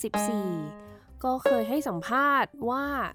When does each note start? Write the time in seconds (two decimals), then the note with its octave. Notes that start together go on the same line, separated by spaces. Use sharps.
0.14 G#3
1.46 C#5